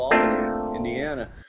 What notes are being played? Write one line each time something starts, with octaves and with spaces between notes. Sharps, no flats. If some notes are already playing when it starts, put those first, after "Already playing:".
A3 A#3 C4 D4 F4